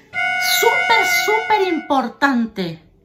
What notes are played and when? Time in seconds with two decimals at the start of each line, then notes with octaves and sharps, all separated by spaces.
0.15 F5 F#5